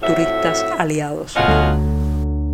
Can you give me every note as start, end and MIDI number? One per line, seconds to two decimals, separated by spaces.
0.02 0.84 41
0.02 0.84 45
0.02 0.84 66
0.02 0.84 76
1.36 1.71 47
1.36 1.71 61
1.36 1.71 65
1.36 1.71 75
1.36 1.71 78